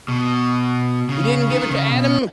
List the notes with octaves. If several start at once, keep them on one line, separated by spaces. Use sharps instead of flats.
B2
C#3
C#3
D#3
C#3
B2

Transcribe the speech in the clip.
He didn't give it to Adam.